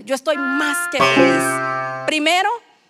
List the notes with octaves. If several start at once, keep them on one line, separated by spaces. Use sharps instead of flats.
F4
C3 C#5 C#6
C#4 F4 C5 G5